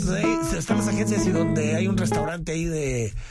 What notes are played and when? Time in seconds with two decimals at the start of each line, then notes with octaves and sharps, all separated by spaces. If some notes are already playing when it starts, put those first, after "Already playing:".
Already playing: E3 G#3
0.24 E4
0.71 A2 G#3
1.17 E4
1.26 F#4
1.35 E4
2.12 G#4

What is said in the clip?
donde hay- están las agencias y donde hay un restaurante ahí de,